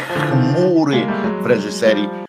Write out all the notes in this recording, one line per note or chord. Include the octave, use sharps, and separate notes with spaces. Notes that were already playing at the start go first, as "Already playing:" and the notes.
F3
D3 E3
D#3 F3
G#3 A#3
G3 A3
F#3 G#3
F3 G3